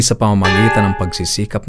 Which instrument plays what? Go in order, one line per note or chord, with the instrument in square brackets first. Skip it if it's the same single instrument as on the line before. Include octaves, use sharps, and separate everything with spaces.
[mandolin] D4 G4 G#4 G#5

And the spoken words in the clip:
sa pamamagitan ng pagsisikap